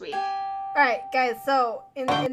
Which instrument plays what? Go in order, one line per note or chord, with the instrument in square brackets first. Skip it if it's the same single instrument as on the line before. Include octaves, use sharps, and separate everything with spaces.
[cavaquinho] G4 G#5
[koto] D3 G5 [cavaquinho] D#4 A4 [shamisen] F#4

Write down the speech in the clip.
week? All right, guys. So, in in